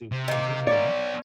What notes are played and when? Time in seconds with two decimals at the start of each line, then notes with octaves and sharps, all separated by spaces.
0.12 C3
0.28 D#3 A#3
0.67 B3 C#5 D5